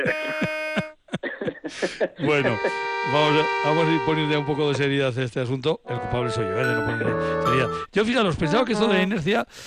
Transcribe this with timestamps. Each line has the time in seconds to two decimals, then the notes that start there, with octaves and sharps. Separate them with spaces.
0.07 D#4
2.36 G4 A#4
5.86 F#3 A#3 B3
6.20 A4 E5
6.64 D4 F#6
7.05 E2 D4 A4 C#5
7.45 D6 E6
8.43 D4
8.74 G#3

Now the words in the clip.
¿eh? bueno, vamos a, vamos a ir poniendo un poco de seriedad a este asunto. El culpable soy yo, ¿eh? de no poner seriedad. Yo, fijaros, pensaba que esto de inercia,